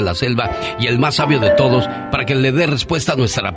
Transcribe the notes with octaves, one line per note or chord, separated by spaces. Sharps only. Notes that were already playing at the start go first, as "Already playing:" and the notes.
F4 A4 E5
E3 A3 E4 A5 B5
G#1 B3 D5 D#5
G2 B2 D4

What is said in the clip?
la selva y el más sabio de todos para que le dé respuesta a nuestra